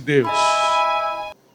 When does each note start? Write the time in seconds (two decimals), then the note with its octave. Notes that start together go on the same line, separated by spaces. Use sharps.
0.25 E4 D#5 G#5 B5